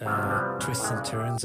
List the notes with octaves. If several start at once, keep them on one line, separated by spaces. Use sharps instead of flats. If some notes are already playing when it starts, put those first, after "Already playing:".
C3 F#3 A3 B3 F4 A4
C3 E3 F3 G3 B3
C#4 B4
A2 G#3
C#3 D5
G4 E5 G5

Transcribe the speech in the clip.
uh, twists and turns